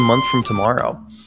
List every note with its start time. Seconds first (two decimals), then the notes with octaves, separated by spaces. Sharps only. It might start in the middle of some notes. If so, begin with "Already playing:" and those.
Already playing: C6
0.45 D6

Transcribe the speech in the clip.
month from tomorrow.